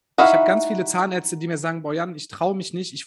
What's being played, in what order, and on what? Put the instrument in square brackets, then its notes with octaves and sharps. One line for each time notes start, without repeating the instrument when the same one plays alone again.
[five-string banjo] D#4 E4 F#4 E5 F5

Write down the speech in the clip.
Ich habe ganz viele Zahnärzte, die mir sagen, boah Jan, ich traue mich nicht, ich